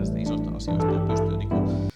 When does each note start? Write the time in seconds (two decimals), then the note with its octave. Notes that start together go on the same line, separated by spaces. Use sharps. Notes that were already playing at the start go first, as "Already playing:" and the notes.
Already playing: A1 A2 E3 G3
0.26 D4
0.68 A1 G2 E3 D4
0.80 A4
0.88 D4 G4
1.09 E4 A4
1.51 A1 G2 G3 B3 E4